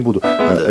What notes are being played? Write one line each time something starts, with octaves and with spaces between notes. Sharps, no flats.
B3 D4 E5
G#3 B3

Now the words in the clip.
буду э, да.